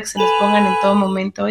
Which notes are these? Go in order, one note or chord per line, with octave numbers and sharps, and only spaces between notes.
A4 B4 G#5 F7 F#7